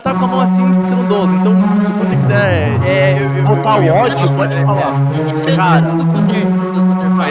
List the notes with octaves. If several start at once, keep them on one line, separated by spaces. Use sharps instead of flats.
F#3
F#3
F#3
G#3
F#3
C#3
B2
G#2
F#2
A#2
C#3
C#3
C#3
D#3
E3
G#3
F#3
F#3